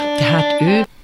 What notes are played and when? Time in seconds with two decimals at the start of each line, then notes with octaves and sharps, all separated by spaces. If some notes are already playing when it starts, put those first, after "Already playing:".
Already playing: D4
0.38 D4
0.60 D4
0.67 C4